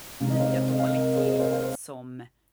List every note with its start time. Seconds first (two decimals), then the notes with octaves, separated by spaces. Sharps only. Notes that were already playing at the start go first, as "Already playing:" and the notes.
0.20 C3 G#3 C4 D#4 F5
0.30 D#5
0.40 C5 F5
0.68 D#5
0.79 F5
0.90 A#4 D#5
1.16 G#4 C5
1.28 A#4 D#5
1.39 C5 F5
1.52 C5 F5